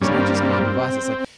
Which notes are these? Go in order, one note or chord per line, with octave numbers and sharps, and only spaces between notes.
G2 G3 A#3 C#4
C4
C4